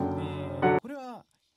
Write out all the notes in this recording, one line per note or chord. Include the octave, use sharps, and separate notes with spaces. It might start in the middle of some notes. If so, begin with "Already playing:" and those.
Already playing: F#1 F#2 D3 F#3 G5
D3 F#3 F#5